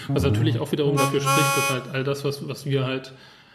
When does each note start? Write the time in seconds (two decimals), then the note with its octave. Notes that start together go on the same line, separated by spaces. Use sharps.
0.09 C#3
0.20 F2
0.29 G#2
0.39 A#2
0.85 D#3
0.96 C#3 C#4
1.26 C#4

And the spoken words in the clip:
Was natürlich auch wiederum dafür spricht, dass halt all das, was, was wir halt